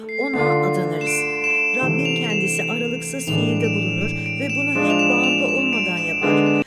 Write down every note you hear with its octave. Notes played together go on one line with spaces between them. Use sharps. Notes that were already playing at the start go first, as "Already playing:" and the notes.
Already playing: A3
C7
D3 A3 D4 F4 C7
E7
D7
E7
C3 E3 A3
F7
F7
E7
A2 E3 G#3 D4 F7
D7
E7
D7
D7
E7
F3 G#3 D4 F4
F7
E7
F7
E7
D7
E7
D3 G#3 B3 D4
E7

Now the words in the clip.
ona adanırız.'' Rabbin kendisi aralıksız fiilde bulunur ve bunu hep bağımlı olmadan yapar.